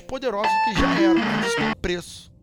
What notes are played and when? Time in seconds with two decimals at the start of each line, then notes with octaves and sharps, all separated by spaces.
0.45 A5
0.77 F3 C#4
0.97 E4
1.17 G#3 A#3
1.43 A#4
1.58 D3 A3